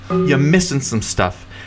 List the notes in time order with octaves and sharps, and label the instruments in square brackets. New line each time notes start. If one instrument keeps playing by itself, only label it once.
[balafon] F3 F#4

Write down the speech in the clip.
You're missing some stuff.